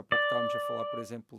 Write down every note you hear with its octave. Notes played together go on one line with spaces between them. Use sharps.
D5